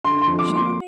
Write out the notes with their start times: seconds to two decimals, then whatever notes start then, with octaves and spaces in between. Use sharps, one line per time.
0.04 D3 C6
0.21 C6
0.27 F2
0.39 D6
0.50 A#3
0.56 C6